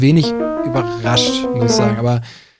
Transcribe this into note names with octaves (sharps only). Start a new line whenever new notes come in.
A#3
D#4
E4
F4
D#4
B3
C4
B3
A#3
A3
G#3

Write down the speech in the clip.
wenig überrascht, muss ich sagen. Aber